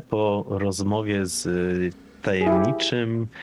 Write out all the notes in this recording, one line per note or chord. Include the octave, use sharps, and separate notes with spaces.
G#4
E4
G4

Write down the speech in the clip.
po rozmowie z tajemniczym